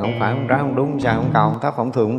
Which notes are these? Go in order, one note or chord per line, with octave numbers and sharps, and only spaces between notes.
A#2
C#4
D#1
D#3